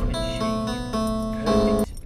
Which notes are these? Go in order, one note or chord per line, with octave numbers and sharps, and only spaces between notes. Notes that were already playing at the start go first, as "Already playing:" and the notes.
Already playing: B1 A2 F3
E4
A3
B3
A3
A1 G#2 E3 A3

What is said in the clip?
achieve perfect